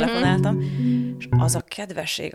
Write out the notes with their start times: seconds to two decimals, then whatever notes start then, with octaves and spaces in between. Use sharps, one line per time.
0.25 C#3 F#3
0.79 B3
1.33 B2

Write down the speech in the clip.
telefonáltam. És az a kedvesség,